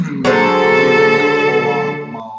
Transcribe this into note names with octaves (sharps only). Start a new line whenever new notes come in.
D3 F#3 G#3 A4 C5